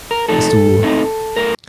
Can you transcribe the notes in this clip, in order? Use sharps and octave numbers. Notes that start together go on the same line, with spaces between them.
A#4
C3 F3 A3 D#4 A4
A2 A3 C4 D#4
A2 A3 A#4